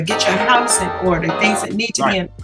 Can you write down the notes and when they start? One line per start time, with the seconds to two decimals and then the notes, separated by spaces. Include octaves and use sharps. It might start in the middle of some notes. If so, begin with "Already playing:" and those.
0.10 D#3 G#3 C4 D#4 G4 A4
0.40 G#4 A#4
0.55 G#4 A#4
0.70 G4 A4
1.29 F#3 B3 D#4 F#4 G#4
1.44 F4 G4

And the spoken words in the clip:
Get your house in order, things that need to be in